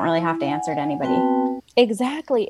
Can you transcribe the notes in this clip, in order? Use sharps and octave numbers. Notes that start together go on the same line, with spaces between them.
E4
F#5 G#5
B3 C4 F#4 B4 G5 A5